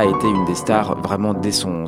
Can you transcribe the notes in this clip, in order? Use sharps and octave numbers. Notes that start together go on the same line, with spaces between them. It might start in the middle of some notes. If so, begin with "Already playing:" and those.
D#2 D3 F#3 B3 C6
C#6
C6
B5
G#2 D#3 G3 C4 D#4
G2 D3 F#3 B3